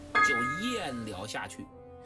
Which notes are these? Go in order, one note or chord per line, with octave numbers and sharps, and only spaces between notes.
D#6 G#6 C7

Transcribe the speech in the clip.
就咽了下去。